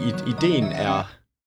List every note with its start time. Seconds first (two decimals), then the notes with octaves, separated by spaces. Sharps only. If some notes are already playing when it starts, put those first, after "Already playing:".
Already playing: D#3 B3 C#5
0.14 F#3
0.38 D#3 D#5
0.62 C#4 E5
0.74 F#5
0.87 C#4 F#5